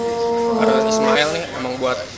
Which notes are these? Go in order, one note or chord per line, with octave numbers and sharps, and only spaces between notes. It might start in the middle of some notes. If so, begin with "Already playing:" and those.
Already playing: A#3
A3